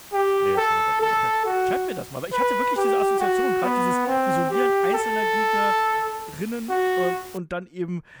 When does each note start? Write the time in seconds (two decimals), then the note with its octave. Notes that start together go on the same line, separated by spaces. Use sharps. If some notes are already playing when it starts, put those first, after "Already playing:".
0.13 G4
0.57 A4
1.01 A4
1.45 F#4
2.32 B4
2.76 G4
3.20 F#4
3.63 B3
4.07 C4
4.50 G4
4.94 A4
6.70 F#4